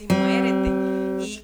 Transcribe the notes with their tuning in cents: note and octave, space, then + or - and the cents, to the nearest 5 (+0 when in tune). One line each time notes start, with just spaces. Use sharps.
G3 -40 C4 +0